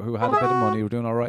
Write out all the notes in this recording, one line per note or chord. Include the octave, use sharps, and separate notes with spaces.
B4
C4
G#4
E5
F#4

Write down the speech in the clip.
who had a bit of money, who were doing all right,